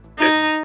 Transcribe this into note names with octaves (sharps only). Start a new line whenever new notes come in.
D#4